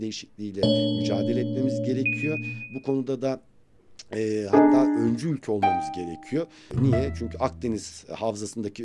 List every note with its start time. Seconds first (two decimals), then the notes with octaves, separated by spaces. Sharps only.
0.63 A#2 A3 D4 C#5
2.06 D#7
4.53 D4 D#4 G#4
5.62 D#4 G5
6.73 A2 C3
6.93 E2 E5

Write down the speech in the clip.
değişikliğiyle mücadele etmemiz gerekiyor. Bu konuda da e, hatta öncü ülke olmamız gerekiyor. Niye? Çünkü Akdeniz havzasındaki